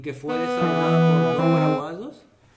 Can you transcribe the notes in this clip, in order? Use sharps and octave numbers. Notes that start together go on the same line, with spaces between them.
B3
F3
E3
E3 C4
D#3